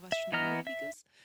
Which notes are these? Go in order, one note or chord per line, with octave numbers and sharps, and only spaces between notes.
E5
E3 B3 D#5 A#5 F6
E5